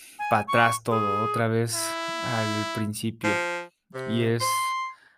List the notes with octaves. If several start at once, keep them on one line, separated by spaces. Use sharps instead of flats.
G#5
C#6
G#4
E4
F3
C3
C6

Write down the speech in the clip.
para atrás todo, otra vez al principio. Y es